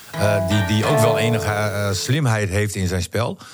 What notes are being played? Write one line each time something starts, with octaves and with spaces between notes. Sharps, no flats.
E3
D4 G5 A#5
D3 F3 A3 D4